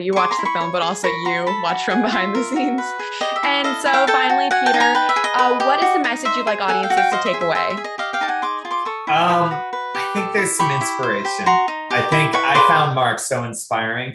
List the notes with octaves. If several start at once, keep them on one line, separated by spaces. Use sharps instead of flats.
C#6
G#4 C6 D6
A#5 C6
E4
B5 C#6
C#5
G#4
A#4 B5 C#6
F#4 A#5 C6
A4 A5 B5
F#4
G#4 F#5 G#5
F4 E5
A#4
F#4
B4
G#4
G4 D#5
E5
E4
A4 D#5 F5
E4
F5 G5
A4 G5 A5
F#4
F#4 F#5 G#5
G5 A5
D#4
G#5 A#5
B4 G5 A5
E5
G#4
D#5
B4
G4
F#4
D#4
C5 E5
G#4
A4 F#5 G#5
F5 G5
F#4
F5 G5
C5 D#5 F5
E5
G#4
E5
C5 E5
E5
G#4
D#5
G4 D#5 F5
F5 G5
D#4 A5
F#5 G#5
G#4 C6 D6
F4
C6 D6
A4 C#6 D#6
E4
B4
F#4
B4
G4
A4
E4
G4 B5 C#6
E4
C5
G4
F#4 A#5 C6
D#4
G4
E4
B4 B5 C#6
G#4 C6 D6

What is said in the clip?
You watch the film, but also you watch from behind the scenes. And so finally, Peter, uh, what is the message you'd like audiences to take away? Um, I think there's some inspiration. I think I found Mark so inspiring.